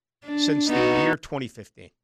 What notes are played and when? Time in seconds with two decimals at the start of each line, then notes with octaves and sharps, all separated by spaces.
0.24 D4
0.68 B3 D#4 F#4